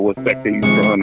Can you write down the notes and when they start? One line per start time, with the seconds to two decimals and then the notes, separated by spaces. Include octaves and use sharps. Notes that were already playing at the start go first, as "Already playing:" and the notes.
0.17 C3
0.62 C3 D#3 F3 G#3 C#6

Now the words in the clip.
what sector you from